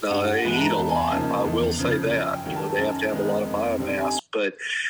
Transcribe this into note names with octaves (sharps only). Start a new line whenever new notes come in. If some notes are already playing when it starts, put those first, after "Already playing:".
G2 F#5
F#5
E3 G#3 B5
A5
A#5
E2 A5
G#5
A5
C#3 F3 A#3 D#4
E2
C#3 F3
F#2
G5
D#3 F#3 A3
A5
F#2
D#3 G#3 B3 D#4
F2
D3 G3 C4 D#4
G#5